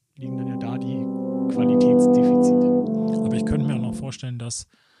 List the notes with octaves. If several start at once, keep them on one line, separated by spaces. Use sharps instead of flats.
B2 G3 C4
G2 E3 B3
G2 D3 F3 A3